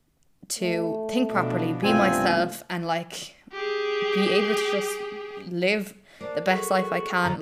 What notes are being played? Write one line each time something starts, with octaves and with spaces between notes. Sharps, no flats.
A3
B2 F3 D4
C2 G2 A3 B3 C4 F4 G#5
G4 G#4
A#3 D4 C5 D5
F#4 G#4 A4 B4
F2 D3 F4 A#5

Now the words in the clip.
to think properly, be myself, and like be able to just live the best life I can.